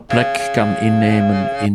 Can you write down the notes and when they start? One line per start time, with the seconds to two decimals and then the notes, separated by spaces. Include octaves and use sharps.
0.10 C#3
0.39 C#3